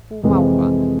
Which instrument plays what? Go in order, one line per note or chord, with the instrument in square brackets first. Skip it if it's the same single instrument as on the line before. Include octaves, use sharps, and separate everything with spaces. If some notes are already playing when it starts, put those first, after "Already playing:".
[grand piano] F2 C3 E3 G#3 C4